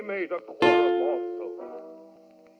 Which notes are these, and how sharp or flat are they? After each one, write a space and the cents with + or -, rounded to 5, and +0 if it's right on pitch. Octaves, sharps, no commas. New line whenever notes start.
F4 +15 A4 +0